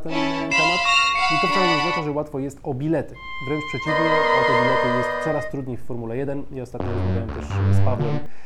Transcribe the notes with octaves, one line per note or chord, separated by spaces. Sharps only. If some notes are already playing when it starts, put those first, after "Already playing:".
C#4 E4 A5
F5 B5 C6 C7 E7
C#6 F6 A#6
F5 F#5 B5 C#7
D4 F#5 B5
C6
B3 A#4 D5 D#5 G6
F#2
D2
G2
D3